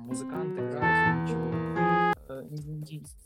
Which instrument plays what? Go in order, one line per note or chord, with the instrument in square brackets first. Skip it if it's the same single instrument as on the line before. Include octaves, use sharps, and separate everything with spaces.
[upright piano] C4
F#3
B2
[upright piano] E2 [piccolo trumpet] A4
[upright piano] E2
A#3
E2
[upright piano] F3 [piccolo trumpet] G#4